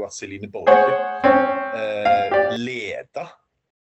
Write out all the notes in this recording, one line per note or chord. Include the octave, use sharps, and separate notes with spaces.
G#4 C5 C#5 F#5
C4 C#4
F5
G4 D5